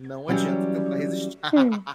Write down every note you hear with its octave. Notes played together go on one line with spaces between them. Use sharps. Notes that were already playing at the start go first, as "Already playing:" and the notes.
E3 F#3 G3 C#4 G4